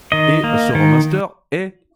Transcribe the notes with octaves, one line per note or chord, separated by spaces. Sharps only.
D#3 D#5
A#3
D#3